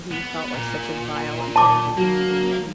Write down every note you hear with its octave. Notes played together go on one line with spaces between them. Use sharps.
B3
A#2
A5 D6
F#3 A#3